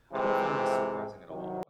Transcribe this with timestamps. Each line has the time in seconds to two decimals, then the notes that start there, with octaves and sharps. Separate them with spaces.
0.13 F2 C3 E3 G#3 C4
1.29 C2 C3 D#3 F#3